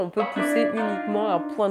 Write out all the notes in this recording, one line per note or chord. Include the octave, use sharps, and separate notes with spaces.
C#5 E5 B5
D4 E4 B4 D5
D4 D#4 F4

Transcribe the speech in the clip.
on peut pousser uniquement un point